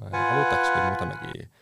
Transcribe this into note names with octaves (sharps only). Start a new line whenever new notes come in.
F4 B4 F#5 G#5